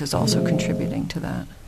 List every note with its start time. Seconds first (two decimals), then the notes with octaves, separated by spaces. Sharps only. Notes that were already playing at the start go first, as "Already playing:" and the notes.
0.15 B2
0.20 A3
0.26 G#3
0.32 F3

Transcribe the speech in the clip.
is also contributing to that.